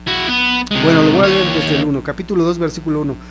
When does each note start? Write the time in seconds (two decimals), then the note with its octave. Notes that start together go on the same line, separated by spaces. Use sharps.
0.07 E4 F#4
0.28 B3
0.71 C3 G#3
1.23 D#2 C#5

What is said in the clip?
bueno, lo voy a leer desde el 1, capítulo 2, versículo 1.